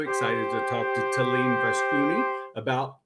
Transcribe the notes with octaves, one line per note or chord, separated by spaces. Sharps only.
G4 C5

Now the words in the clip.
excited to talk to Taleen Voskuni about